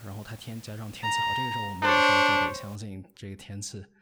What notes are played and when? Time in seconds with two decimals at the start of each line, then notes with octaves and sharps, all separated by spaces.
1.03 A#5
1.82 D4 C5 C#5